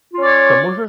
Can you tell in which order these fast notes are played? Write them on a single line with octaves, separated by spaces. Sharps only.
F4 C#4 D5 C#5